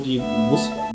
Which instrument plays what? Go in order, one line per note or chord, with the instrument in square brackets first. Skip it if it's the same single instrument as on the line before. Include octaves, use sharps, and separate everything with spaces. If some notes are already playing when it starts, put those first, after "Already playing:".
[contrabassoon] D2 [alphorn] B3 [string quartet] E5
[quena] A5